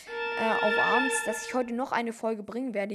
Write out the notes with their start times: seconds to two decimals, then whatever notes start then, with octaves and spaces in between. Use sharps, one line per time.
0.11 A#4 A5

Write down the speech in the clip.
äh, auf abends, dass ich heute noch eine Folge bringen werde.